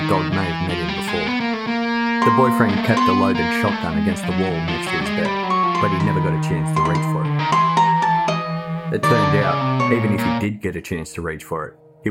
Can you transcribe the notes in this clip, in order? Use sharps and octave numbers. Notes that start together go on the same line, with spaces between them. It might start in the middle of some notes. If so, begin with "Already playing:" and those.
Already playing: D#3
E3
F3
G3
G#3
B3
A#3
A3
A#3
C6
G#3
A3
A#3
B3 C6
A#3
G#3
A3
G#3
G3
F3
F#3
E3
F3
F#3
G3
G#3
G3 B5
F#3
C#6
F3
C6
E3
D#3 B5
C6
B5
C6
D3
D#3
E3 C6
A#5
A5
D#5
D#3 D5
D#3
D3
C#3
C3
B2 C#5
A#2
A#2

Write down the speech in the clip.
dog may have met him before. The boyfriend kept a loaded shotgun against the wall next to his bed, but he never got a chance to reach for it. It turned out, even if he did get a chance to reach for it, he